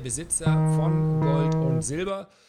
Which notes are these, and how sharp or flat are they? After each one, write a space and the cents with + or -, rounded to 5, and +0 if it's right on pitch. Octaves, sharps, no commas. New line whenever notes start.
D#3 +15
D#3 +45